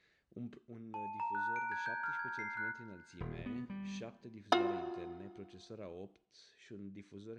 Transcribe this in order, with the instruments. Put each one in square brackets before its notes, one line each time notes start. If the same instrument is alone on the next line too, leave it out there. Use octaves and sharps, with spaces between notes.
[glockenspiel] A5
A#5
F#6
D7
G#6
G6
F6
G#6
C7
F#6
[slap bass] D#1
B3
G3
[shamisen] F4 F#4